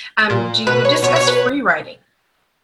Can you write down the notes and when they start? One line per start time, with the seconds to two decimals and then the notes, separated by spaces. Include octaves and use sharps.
0.30 A#2
0.67 B2 B4
0.85 C#5
1.03 B2 C#5
1.16 C#5
1.27 B4